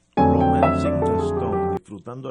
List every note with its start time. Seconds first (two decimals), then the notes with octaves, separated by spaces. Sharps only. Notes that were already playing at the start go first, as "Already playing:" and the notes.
0.17 F2 D3 F#3 A3 C4 G#5
0.40 G5
0.63 E5
0.85 D5
1.02 A4
1.19 G#4
1.36 G4
1.52 G4